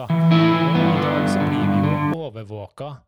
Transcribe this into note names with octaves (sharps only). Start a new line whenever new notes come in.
E3
A2 E4
E3
G2 B3
D3
G2
D3
G2
D3